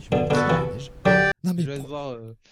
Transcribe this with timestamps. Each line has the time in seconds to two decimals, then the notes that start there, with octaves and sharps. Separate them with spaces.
0.12 B2 D3
0.30 B2 D3 B3 F#4 A4
0.50 C3 E3
1.05 D3 F#3 G4 D5 G5